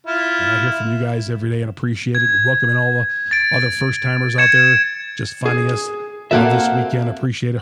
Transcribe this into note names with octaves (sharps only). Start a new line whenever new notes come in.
E4 F4
G#6
A6 D7
G#6 C#7 E7
G#4
A#3 C4 F#4 A4 E5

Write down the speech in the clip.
And I hear from you guys every day and appreciate it. And welcoming all the other first timers out there just finding us uh, this weekend. Appreciate it.